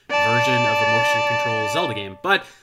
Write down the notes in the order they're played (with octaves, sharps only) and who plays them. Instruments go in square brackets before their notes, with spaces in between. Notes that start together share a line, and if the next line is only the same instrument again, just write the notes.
[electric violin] D5 A5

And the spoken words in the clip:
version of a motion control Zelda game. But